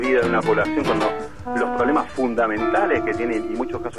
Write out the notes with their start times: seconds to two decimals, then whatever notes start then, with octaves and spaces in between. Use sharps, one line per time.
0.04 C#5
0.23 F3 C4
0.43 E3 A4
0.65 D#4
0.84 D#2 E3 G#3 E4 G4 C6
1.00 A4 E5 F#5 G5 A5
1.46 B3
2.57 E4 F4 A5 D6